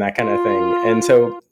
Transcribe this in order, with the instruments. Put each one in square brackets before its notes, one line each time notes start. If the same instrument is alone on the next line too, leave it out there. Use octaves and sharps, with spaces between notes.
[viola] F4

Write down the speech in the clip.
that kind of thing and so